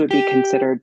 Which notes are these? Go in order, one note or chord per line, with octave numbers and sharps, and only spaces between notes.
G4